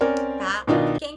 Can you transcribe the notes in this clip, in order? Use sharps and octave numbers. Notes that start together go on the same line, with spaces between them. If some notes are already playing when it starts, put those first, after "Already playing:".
C4 C#4 A#4 D5
B2 D#3 D4 D#4 F4